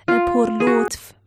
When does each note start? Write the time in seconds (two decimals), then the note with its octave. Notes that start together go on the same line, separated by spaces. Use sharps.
0.08 F4
0.60 G#4
0.67 F#4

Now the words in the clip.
پر لطف